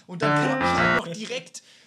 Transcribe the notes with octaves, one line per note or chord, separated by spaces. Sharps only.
D3
C4
F2
A#1